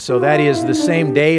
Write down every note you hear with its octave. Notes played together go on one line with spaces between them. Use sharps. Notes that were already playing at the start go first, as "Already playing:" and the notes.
F#4
F4
F4
F4
E4
D#4
D4
G4